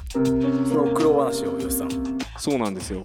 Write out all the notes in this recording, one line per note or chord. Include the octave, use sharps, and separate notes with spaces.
C3 A#4
C#4
A#3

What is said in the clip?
その苦労話をよしさん。そうなんですよ。